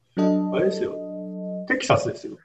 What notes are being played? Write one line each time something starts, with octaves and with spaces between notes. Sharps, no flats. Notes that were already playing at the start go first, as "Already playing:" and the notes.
F#3 G3 D4 A4 D#5